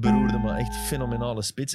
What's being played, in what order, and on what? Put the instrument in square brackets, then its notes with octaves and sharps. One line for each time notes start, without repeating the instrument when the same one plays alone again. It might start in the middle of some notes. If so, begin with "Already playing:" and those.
[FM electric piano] A1 G#3 F#5 G5 A5 G6